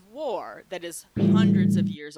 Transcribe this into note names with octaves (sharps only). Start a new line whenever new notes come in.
A2 D3 E3 F3 G3 A3